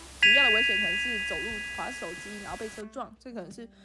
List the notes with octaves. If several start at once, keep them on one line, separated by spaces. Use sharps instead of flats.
G#6 B6 D#7 F7